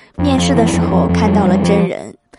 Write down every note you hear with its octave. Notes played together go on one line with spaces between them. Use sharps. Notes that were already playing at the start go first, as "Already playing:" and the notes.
F2
F2
E3
F2
F2
F2
G3
F2
F3